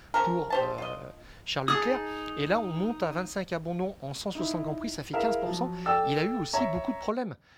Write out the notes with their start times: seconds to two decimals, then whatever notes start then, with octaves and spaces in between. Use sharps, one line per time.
0.14 C#3 F3 A#4
0.50 G4 C5 A5
0.78 F4 D#5
1.68 D#4 G#4 A5 D#6
4.35 D#4 E4
5.13 E4 G#4 A#4 E5 F5 A#5
5.45 F3 F#3
5.86 A4 D5 G5 E6 A6
6.53 C#5 E5 A#5